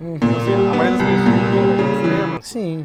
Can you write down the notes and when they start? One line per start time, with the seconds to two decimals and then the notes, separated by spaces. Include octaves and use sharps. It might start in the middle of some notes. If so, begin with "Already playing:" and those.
0.22 A#2
0.47 G3
0.73 B3
1.00 C2
1.26 A#2
1.52 G3
1.79 C#3
2.04 E3